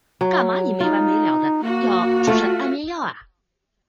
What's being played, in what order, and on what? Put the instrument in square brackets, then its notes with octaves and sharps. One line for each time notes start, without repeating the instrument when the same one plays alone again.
[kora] F#3
[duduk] D#4 [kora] F4
[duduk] A#3 [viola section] F#4
[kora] A3 F4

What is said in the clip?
干嘛你没完没了的要注射安眠药啊？